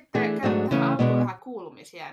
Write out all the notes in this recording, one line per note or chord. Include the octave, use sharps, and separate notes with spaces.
E3 A3 D4 G#4
G#2 F#3 A3 D4 G#4
C#3 E3 A3 C#4
B2 G#3 B3 D4